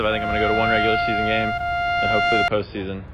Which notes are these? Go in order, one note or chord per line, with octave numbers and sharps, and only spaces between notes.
F5
F5